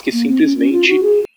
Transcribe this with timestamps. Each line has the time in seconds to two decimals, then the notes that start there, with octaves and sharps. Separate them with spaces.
0.13 A#3
0.28 C4
0.42 C#4
0.58 C#4
0.72 F4
0.88 F#4
1.03 G#4